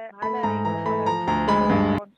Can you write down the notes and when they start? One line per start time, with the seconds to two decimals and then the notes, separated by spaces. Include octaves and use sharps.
0.22 A3 B5
0.43 G#2 A#5
0.65 E3 A#5
0.85 A3 B5
1.06 F3 A#5
1.27 D2 A#5
1.48 G#3 B5
1.70 G2